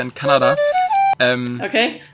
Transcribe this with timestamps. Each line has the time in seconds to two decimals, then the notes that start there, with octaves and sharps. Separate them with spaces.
0.25 C#5
0.41 C#5
0.57 D5
0.74 F#5
0.89 A5
0.93 G5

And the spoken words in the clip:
in Kanada. Ähm, okay.